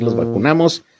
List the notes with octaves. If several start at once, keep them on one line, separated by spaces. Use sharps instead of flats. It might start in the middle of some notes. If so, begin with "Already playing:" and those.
Already playing: A#2